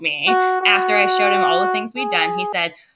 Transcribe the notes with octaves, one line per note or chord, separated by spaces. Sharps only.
F#4
F#4
G#4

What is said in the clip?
me after I showed him all the things we'd done, he said,